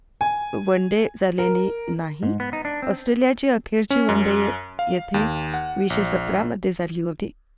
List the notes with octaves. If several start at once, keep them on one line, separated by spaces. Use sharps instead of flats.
G#5
A#4
G#2
B3
D#4
D4
C4
C#4
F#2
F5
D#2
F#5
A#1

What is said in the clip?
वन डे झालेली नाही. ऑस्ट्रेलियाची अखेरची वन डे येथे वीसशे सतरामध्ये झाली होती